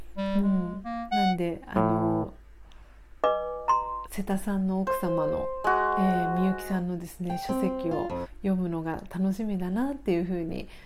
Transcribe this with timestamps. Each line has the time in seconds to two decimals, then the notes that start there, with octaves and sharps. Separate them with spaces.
0.17 G3
0.44 G#3
0.85 A#3
1.12 F#5
1.76 A2
3.24 B4 D#5 G#5 D6
3.68 A#5 C6
4.87 C5
5.64 G#3 F#4
7.30 G5
7.49 C4
7.91 F4
8.10 F2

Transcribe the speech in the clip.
うん、なんであの瀬田さんの奥様の、えー、みゆきさんのですね書籍を読むのが楽しみだなっていうふうに